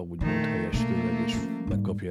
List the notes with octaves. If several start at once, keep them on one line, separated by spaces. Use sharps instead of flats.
A#2 D#3 A3
B2 A3 A#3 D4
F3 C#4
G#2 G3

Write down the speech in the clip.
úgymond tőleg, és megkapja